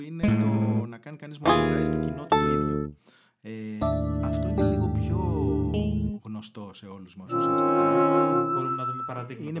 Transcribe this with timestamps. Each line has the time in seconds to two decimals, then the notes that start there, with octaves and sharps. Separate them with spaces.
0.23 A2 G#3
1.46 D#2 E3 F4 G#4
2.32 D2 A4
3.81 D#2 A2 D4 D5 E5
4.58 G#2 D4 G4
5.74 G#3
7.30 D#3 C4 C#4 F4 E6